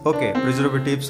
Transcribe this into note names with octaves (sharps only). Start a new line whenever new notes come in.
D4
C4